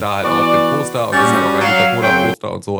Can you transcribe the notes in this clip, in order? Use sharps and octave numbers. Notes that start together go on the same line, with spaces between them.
E3 B3 F#4 D5
G3 C#4 F#4
F#3 F5
F#2 C#3 F#3 C4 C5 G5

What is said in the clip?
da halt auch auf dem Poster und es ist halt auch ein Nuka-Cola-Poster und so.